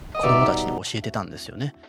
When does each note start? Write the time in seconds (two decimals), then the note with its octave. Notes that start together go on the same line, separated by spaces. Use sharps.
0.15 D#5
0.23 B2 G3 B3 D#4 D5 E5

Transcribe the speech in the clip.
子供たちに教えてたんですよね。